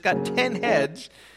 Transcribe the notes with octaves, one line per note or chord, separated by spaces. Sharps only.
C#3 F#3 A#3
E3 A3 C#4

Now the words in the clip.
got ten heads,